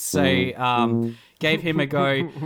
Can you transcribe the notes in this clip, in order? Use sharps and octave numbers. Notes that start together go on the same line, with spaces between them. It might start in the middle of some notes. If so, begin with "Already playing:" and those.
F#2
A#2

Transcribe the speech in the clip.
So um, gave him a go.